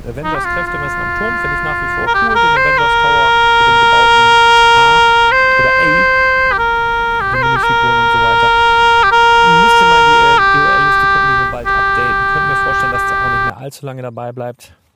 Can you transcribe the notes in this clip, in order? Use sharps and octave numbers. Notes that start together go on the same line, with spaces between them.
D#4
G4
F4
F4
A#4
G4
G4
A#4
C5
A#4
C5
G4
A#4
G4
C5
A#4
G4
A#4
G4
A#4
G4
G4
G4